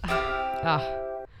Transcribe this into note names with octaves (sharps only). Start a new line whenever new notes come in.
C4 E4 G4 F6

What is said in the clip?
ah. Ah.